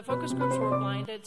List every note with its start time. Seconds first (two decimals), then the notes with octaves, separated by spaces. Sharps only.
0.09 B2 B4 B5
0.30 C3
0.41 B4 B5
0.51 C3 C5 C6
0.61 C5 C6
0.71 C3 D5 D6